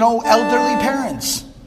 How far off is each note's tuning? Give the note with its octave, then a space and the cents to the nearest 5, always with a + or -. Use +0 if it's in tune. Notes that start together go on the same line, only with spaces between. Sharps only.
D4 +0 A5 +5